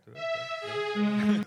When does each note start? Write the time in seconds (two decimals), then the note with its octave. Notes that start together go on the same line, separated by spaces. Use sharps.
0.14 E5
0.60 G#4
0.94 G#3